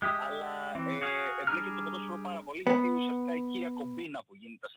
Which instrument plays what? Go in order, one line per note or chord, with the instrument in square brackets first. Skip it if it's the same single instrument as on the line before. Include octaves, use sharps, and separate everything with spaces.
[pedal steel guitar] G#3 G4 E5 D#6
E3 C4
F#4 G#4 F5
G3 D4 G#4 A#5 F6
[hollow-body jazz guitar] B3